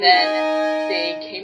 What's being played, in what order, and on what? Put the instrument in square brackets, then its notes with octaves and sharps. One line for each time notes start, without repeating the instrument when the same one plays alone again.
[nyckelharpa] D#4 G#5 [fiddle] A#4 D#5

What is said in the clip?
then they came